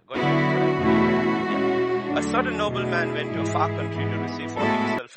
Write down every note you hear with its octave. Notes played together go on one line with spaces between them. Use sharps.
D3 F#3 B3 E4 F#4
E2 B2 A3 C#4 E4
B2 G#3 C#4 E4
E2 D3 F#3 A3 D4
B2 A3 D4 E4 G#4
G#2 E3 G#3
G#2 E3 B3
A2 G#3 B3 E4 F#4 A4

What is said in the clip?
go to 12, you went to 2, yeah. A certain nobleman went to a far country to receive for himself